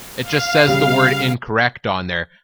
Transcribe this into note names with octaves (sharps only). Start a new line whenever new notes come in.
F5
C#3 G3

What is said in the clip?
It just says the word incorrect on there.